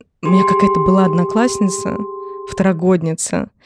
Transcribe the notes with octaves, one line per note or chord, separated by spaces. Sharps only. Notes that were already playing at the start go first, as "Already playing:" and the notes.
G4 G#4 C6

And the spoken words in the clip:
у меня какая-то была одноклассница, второгодница,